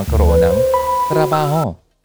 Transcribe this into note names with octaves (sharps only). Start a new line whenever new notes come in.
D2
B4
C5
B5
F#4
E6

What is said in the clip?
magkaroon ng trabaho.